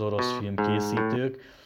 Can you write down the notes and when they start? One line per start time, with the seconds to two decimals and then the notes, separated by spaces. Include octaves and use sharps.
0.19 B2
0.58 G#2
0.97 A2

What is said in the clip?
orosz filmkészítők.